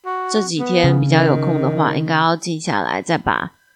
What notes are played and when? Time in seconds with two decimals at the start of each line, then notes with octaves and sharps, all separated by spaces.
0.06 F#4
0.59 B3
0.84 C#3
1.08 D#3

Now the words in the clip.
这几天比较有空的话，应该要静下来，再把